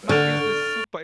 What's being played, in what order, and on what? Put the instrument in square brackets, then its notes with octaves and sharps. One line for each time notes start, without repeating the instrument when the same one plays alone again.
[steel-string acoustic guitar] D3 [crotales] C#6 F6 A6 D7 F7